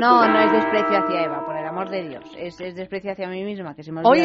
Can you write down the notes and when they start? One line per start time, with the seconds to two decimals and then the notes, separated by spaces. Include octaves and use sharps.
0.21 D#4 E4 G4 A#4